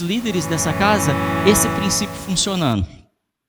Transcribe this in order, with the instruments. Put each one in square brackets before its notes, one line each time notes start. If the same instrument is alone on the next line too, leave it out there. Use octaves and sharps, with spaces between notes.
[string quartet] F#2 A2 E3 C#4